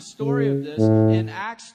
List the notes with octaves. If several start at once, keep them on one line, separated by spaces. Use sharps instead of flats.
C#3
A2